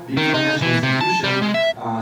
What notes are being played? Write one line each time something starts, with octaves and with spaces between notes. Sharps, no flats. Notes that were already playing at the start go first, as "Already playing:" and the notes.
D#3
D#4
E3
C3
A5
G3
G#3
E5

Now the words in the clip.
big financial institution uh,